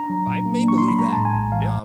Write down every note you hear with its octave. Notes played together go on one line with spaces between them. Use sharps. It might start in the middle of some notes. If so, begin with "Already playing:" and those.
Already playing: D4 A#5
F#3
A#2
A#3
D4
C#6
F#3 C6
B5
G#3 A#5
A2 A5
G#5
A#1
E3 F5